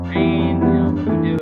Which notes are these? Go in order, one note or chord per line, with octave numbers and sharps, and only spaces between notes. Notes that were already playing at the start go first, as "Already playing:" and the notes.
Already playing: F2
E3 G3 B3 E4
F2
E3 G3 B3 E4
G2
E3 A3